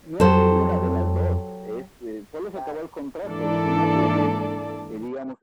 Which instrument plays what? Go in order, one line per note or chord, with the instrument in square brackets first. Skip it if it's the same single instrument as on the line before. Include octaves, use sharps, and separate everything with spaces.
[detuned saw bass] F2 [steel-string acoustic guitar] F#3 G4 [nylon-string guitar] A4 C5
[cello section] G#2 E3 A#3 D4 A4 D5